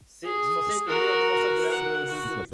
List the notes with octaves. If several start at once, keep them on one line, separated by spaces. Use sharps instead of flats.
G#4
F#4 A#4
F#5
F#4